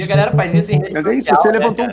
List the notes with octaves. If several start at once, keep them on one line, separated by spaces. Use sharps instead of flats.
D3
D3
E3
D3